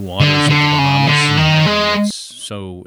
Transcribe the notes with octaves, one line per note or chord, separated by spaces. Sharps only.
D3
D3
C#3
D3
D#3
G#3